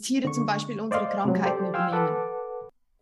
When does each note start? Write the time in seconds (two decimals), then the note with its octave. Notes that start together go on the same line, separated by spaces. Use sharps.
0.25 D3 C#6
0.91 C5 D5 D#5 F5 C6
1.25 C3 F#3
1.44 G4 A4 C5 D5
1.74 F5 G5 G#5 C6 E6 F6
1.92 A4 B4 F#5 D6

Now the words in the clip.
Tiere zum Beispiel unsere Krankheiten übernehmen.